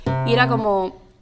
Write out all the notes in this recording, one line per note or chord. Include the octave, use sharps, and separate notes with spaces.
C3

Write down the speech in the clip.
y era como